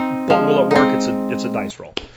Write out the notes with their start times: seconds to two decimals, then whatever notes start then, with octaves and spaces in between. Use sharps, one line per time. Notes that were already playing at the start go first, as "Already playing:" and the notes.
Already playing: C4 D#4
0.30 F3 G#3
0.71 C4 D#4